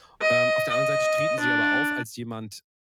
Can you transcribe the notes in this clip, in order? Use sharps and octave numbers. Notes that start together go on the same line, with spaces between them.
D#5
D#5
D4